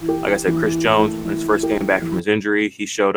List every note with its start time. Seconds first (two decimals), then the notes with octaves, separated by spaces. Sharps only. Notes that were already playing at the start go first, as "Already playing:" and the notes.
Already playing: E3
0.08 G4
0.48 E3
0.86 A3
1.25 E3
1.63 G4
2.02 E3